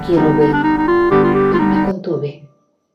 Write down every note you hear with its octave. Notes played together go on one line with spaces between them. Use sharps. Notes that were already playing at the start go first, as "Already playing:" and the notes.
Already playing: D3 G3 B3
D3 G3 B3 D#4
D#4
D4
D#4
D#4
F4
D3 G3 B3 G4
F4
G4
F4
D#4
D#4